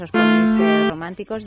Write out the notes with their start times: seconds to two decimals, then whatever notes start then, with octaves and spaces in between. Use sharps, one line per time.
0.14 A3 F4
0.57 G4